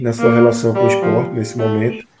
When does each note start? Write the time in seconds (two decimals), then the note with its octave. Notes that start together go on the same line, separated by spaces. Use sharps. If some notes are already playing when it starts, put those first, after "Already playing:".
0.19 A#3
0.75 G3
1.03 F3
1.59 A3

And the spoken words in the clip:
na sua relação com o esporte nesse momento,